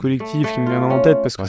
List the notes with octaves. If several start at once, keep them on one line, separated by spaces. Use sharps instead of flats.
A3
A3
F4
C#4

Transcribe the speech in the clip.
collectifs qui me viennent en tête parce que Ouais.